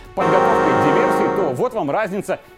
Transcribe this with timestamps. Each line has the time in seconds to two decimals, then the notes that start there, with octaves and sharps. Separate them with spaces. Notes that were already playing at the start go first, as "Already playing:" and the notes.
0.21 G#2 D#3 F#3 C4 G4 A#4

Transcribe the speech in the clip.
подготовкой диверсий, то вот вам разница